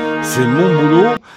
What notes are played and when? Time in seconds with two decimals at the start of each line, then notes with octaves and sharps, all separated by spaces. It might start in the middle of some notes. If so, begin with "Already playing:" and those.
Already playing: D#3 A#3 D#4
0.17 G#4
0.62 A#4